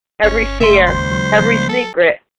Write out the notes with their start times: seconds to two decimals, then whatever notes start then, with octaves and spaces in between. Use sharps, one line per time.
0.23 G1 C#4
0.60 F#1 C#2 A3 E5 C6
0.87 D#2 C5
1.11 F#3
1.40 F3 G3 A#3
1.69 A4